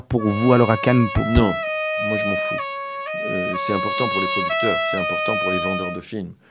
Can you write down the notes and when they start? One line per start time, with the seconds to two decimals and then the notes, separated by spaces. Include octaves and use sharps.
0.20 C#5
1.16 E5
1.63 D#5
2.59 C#5
3.07 D#5
3.54 C#5
4.50 E5
4.98 D#5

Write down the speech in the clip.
pour vous alors à Cannes. Pour... Non, moi je m'en fous. Euh, c'est important pour les producteurs, c'est important pour les vendeurs de films.